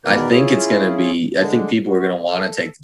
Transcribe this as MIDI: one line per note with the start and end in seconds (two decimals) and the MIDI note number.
0.05 0.29 40
0.05 0.29 47
0.05 0.29 51
0.05 0.29 70
0.05 0.29 71
0.05 0.29 74
0.30 1.11 61
0.30 1.11 64
0.30 1.11 65
0.30 1.11 68
1.38 1.70 50
1.38 1.70 56
1.38 1.70 62
1.85 2.11 66
2.28 2.70 69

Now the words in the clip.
I think it's going to be, I think people are going to want to take the